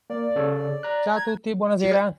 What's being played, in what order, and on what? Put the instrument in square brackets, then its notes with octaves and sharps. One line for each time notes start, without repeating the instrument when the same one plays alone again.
[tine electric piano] A#3 [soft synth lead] D5
[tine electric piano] C#3 A4 C#5
A#5 F#6
[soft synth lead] G#6